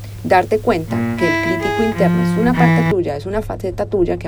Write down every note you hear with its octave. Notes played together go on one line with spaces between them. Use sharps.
A#2
E4
G#4
F3
E3